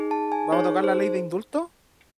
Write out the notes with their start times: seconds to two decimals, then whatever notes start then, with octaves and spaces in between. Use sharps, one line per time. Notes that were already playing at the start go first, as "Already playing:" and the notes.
Already playing: D#4 G#4
0.11 A5
0.32 G#5
0.52 D#4 G#4 C#5
0.84 C5